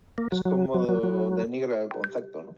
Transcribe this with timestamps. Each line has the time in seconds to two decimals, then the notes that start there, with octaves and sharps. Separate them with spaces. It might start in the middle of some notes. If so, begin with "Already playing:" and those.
0.18 A#3
0.32 F#3
0.45 F#3
0.74 F#3
0.89 F#3
1.03 F#3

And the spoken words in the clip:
es como denigra el concepto, ¿no?